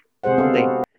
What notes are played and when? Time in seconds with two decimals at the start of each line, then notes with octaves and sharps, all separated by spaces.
0.24 C3 G#3 G#4 C5 F#5
0.38 B3 C4 D4 A4 F5
0.53 F#4